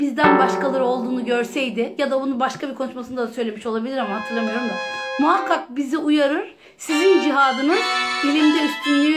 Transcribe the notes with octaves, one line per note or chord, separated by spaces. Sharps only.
F#3 G3 A4
C5 G#5
E5
D#4 G4 C5
D5 G5 A#5 F6
C6 F#6
B3 F#4 D6 E6 A6 C#7
E5 A5 B5 E6 G#6
C6 E6 G#6 A6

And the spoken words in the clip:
bizden başkaları olduğunu görseydi ya da bunu başka bir konuşmasında da söylemiş olabilir ama hatırlamıyorum da muhakkak bizi uyarır sizin cihadınız ilimde üstünlüğü